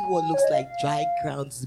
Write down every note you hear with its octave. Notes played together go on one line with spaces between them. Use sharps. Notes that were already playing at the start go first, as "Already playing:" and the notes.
Already playing: G#5
C#5
D#5
F5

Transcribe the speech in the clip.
what looks like dry grounds